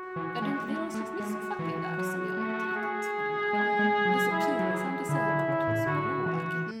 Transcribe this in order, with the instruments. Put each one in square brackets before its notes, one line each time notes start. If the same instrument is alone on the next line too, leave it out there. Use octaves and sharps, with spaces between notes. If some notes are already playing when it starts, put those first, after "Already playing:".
Already playing: [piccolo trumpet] F#4
[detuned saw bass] E3
G#3
A3
A3
[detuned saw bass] G#3 [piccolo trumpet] F#4
[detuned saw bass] E3
F#3
A3
[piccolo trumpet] G#4
[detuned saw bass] G#3
G#3
F#3
[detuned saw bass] G#3 [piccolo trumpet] E4
[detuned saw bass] F#3
[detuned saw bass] E3 [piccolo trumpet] G#4
[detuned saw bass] D3 [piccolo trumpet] E4
[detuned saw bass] D3
C#3
A2
[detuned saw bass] D3 [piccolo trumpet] F#4
[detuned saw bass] E3 [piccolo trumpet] F#4